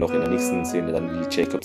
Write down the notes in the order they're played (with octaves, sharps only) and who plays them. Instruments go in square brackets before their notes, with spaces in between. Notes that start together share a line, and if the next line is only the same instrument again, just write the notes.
[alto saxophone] A#3 [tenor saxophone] B3
[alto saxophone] G#3
F#3
G#3
F#3
G#3
C#4
D#4
C#4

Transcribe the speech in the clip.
noch in der nächsten Szene dann, wie Jacob